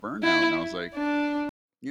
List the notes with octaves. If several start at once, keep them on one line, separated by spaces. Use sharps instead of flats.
E4
D4